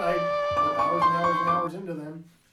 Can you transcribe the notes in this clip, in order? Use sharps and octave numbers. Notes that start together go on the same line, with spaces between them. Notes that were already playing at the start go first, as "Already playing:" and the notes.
Already playing: D5
D6
C#6
C5 C6
C#6
D6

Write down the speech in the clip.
I put hours and hours and hours into them.